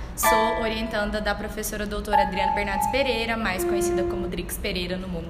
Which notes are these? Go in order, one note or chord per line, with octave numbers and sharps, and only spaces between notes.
E4 A5 D6
G#5 A5
F4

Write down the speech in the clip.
Sou orientanda da professora doutora Adriana Bernardes Pereira, mais conhecida como Drix Pereira no mundo